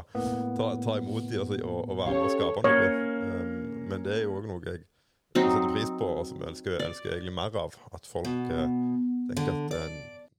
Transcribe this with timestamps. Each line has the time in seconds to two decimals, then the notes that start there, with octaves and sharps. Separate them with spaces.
0.15 A2 A#3 B3
2.06 C#4 G4 A4 C#5 F5
2.64 A#3 C#4 C#5
5.35 F#3 C4 D#4
6.79 D5
8.25 B2
9.37 D3
9.71 D5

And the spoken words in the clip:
å ta, ta imot dem og, og, og være med og skape noe. Um, men det er jo òg noe jeg, vi setter pris på, og som vi ønsker, ønsker egentlig mer av. At folk eh, tenker at, eh, ha-